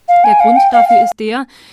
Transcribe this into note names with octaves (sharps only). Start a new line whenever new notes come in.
F5
G#5
F5
G5
F5
F5